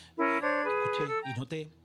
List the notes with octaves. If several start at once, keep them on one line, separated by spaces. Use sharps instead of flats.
C#4 E4 A#4
D4 C5 C#5 G#6
G#4 B4
A4 E6
G5 A#5